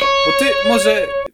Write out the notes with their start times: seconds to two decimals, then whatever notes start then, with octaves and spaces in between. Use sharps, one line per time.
0.02 C#5